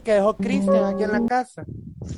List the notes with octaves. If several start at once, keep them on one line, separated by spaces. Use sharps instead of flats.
G3
G3
C#5
G4
G#4
A#3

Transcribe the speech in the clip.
que dejó Cristian aquí en la casa.